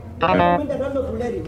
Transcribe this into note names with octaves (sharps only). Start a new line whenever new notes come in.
E3
F#3
F#2
F3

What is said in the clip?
Tú estás con mente dando tu ley.